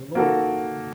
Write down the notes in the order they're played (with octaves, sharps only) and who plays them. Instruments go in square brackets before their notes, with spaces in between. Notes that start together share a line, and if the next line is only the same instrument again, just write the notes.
[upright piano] A#3 D#4 F#4 A4